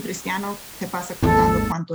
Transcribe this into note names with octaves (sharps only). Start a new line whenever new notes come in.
G#1 D#2 G#2 A4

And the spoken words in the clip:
cristiano, te pasa contando cuánto